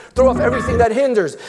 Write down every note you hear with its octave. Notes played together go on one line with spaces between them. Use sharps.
C2 B3
G1 F#2 D#3 A3 F#4 D#5
C#6 D6 E6 G#6 A6
B1 E2 G#2 C#3 F3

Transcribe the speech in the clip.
Throw off everything that hinders.